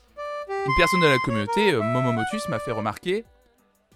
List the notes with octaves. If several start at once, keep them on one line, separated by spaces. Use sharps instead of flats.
D5
G4
C6
C#5
A#4
E5
F#5
D5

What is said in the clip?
une personne de la communauté, euh, Momomotus, m'a fait remarquer,